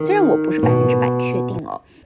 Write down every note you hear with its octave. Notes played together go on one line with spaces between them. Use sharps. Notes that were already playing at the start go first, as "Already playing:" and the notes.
Already playing: D#3
B2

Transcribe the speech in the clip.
虽然我不是百分之百确定哦，